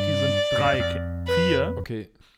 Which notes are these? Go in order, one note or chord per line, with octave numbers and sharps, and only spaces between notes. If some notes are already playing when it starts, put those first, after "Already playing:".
Already playing: G2 D5
G2
F2
E2
F2
B4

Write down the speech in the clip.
die sind drei, vier. Okay.